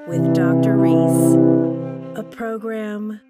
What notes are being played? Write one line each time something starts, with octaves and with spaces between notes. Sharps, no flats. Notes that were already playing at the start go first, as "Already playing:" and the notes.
C3 E3